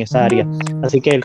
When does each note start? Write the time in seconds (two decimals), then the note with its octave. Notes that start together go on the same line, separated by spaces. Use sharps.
0.11 D3
0.21 G3
0.31 F#4
0.41 D#3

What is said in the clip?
esa área. Así que el